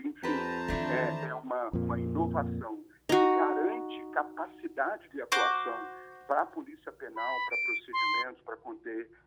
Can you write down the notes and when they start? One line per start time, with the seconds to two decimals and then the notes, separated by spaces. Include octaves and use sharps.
0.23 F2 G4 B4 C5 A5 A#5
0.68 D#3 E3 A3 D4 E4
1.73 F2 A#2
3.09 D#4 F#4
5.32 F#4 C5 D6
7.16 B5
7.51 D7
7.93 C6